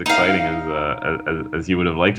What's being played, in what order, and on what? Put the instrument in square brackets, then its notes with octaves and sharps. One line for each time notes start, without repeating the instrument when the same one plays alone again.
[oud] D#4 F5